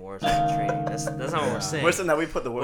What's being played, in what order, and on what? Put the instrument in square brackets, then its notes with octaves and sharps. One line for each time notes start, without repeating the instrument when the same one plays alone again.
[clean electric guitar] C#2 D#3 F5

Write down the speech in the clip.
Warzone and trading. That's that's not what we're saying. We're saying that we put the work.